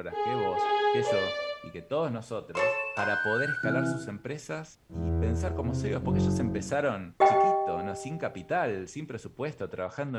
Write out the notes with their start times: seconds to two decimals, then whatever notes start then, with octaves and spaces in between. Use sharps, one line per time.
0.13 G#4
0.54 G#4
1.06 D5
2.55 A4 C#5 C6 E7
2.97 D#3 C6 F#6 G6
3.63 C3 E3 F6
4.92 E2
5.62 C3
6.00 F#1
7.20 G4 D#5 G5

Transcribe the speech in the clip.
horas que vos, que yo y que todos nosotros para poder escalar sus empresas y pensar como SEOs? Porque ellos empezaron chiquito, ¿no? sin capital, sin presupuesto, trabajando